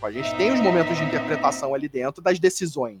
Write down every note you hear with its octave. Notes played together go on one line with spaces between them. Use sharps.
A#2 B3 C4 D#4 E5